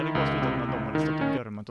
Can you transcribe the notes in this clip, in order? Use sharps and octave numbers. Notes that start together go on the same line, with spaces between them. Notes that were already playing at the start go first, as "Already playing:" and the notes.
Already playing: D#3 E4
C#2
C3
C#2
D#3
C#4